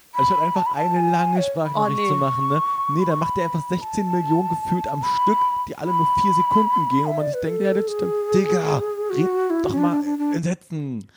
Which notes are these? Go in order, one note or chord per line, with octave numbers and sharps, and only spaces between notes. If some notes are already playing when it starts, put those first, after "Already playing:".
B5
A5
B5
A5
G#5
C#5
B5
C#6
B5
C#6
B5
A5
B5
B5
E5
D5
B4
A4
G#4
F#4
E4
F#4
C#4
D4
D4
D4
D4